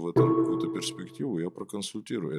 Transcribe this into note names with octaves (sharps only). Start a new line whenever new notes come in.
C3 E4 A4 C#6